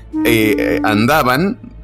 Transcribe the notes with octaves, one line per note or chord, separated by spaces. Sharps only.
D#4
D4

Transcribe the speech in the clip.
eh, andaban,